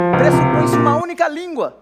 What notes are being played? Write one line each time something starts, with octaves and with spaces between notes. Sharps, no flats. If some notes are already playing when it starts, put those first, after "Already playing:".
Already playing: F3
C#2
C3
A#2
A#2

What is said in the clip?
pressupõe-se uma única língua.